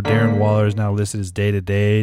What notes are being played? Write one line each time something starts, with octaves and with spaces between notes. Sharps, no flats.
D3 A#3 B6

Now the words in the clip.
Darren Waller is now listed as day to day.